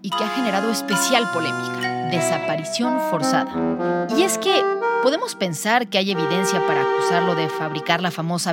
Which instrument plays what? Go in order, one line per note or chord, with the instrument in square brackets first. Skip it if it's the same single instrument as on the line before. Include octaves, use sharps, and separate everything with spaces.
[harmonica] F4 G#4 [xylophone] B5 D#6 F#7
[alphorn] C#4
[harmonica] F4 [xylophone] B5 F6 A6
[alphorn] B2
[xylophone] F#5 A#6 F#7
[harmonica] F#3 [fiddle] E4
[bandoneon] D#4
C4
E2
F3
A3
G4
A#4
[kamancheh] G4 A#4